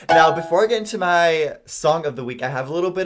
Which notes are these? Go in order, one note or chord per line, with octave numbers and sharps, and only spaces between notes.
E4 F#5 G#5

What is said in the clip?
Now, before I get into my song of the week, I have a little bit